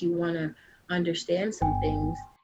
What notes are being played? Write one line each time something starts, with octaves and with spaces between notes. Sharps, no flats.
G1 G5 G#5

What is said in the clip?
you want to understand some things,